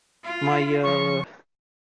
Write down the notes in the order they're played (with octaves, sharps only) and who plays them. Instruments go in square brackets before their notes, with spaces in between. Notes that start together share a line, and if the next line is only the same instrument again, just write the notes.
[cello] F4
[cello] F3 [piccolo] C#6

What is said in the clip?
mai uh,